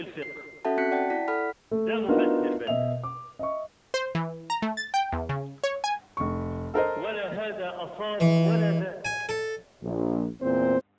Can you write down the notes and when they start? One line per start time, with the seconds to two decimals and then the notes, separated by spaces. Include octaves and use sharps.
0.22 C7
0.65 C#4 F#4 A4 E5 F#5 A5
0.78 C4 F#4 F#6 B6 C#7
0.91 D5 F#5 G5 A5
1.10 E4 D5 B6
1.28 A4 F#5 B5 F6 B6
1.71 A3
2.08 B3 D4 D#4 F4 F#4 A#4
2.67 B2 D#5 E5 F7
3.03 D6
3.39 D#5 E5 C#6
3.94 C5
4.15 E3
4.50 A#5
4.62 A3
4.77 A6
4.94 G5
5.12 E2
5.29 C#3
5.64 C#5
5.84 G#5
6.17 F1 C#6
6.74 A4 A#4 C5 D#5
8.20 E3
9.05 G#5
9.29 A4
9.82 A#1
10.41 E2 A#2 C4 C5